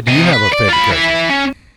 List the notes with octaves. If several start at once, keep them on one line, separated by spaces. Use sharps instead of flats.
C3 D#5
B4
D5
F4 B5
E3 E5
C#4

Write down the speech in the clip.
do you have a favorite character?